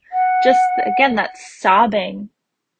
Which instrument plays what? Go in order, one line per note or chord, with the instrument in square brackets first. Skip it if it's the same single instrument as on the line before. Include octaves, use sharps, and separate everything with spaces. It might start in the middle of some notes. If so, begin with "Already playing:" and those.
[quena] F#5